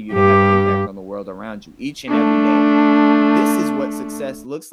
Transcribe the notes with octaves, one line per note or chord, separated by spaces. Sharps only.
G2 G4
A3 D4